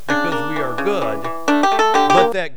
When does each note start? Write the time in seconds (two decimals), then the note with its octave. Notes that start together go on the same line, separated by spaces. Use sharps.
0.09 C#3 D4
0.32 A#3 D4
0.56 E3
0.78 C#3
1.02 E3
1.24 E3
1.48 A3 D4
1.63 G4
1.72 A3
1.79 A4
1.94 D3 G4
2.10 G4
2.17 A#3